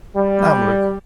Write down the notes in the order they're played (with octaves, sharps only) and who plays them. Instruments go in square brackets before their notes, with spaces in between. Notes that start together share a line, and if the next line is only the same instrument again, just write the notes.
[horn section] G3